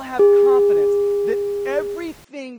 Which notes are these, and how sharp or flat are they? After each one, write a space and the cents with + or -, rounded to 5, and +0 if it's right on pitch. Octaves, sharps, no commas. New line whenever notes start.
G#4 -40